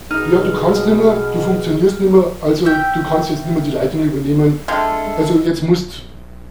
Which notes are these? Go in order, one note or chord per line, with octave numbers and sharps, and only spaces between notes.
B2 D#4 G#4 F6
C#4 E5 G5
C3 G#3 D4 E4 F4 A4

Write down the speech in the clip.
ja, du kannst nicht mehr, du funktionierst nicht mehr, also du kannst jetzt nicht mehr die Leitung übernehmen. Also jetzt musst